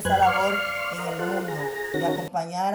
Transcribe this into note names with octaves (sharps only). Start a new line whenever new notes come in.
F#2 B4 C5 G#5 F#6
D5 F5 C6 C#6 F6
A#4 C5 D#5 F5 F#5
F4 A4 C5 F#5
G#4 A#5
D#3 C#4 F#4 A#4 A#6